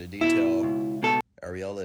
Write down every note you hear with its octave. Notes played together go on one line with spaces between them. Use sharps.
B2 E4
C#2
B2 A4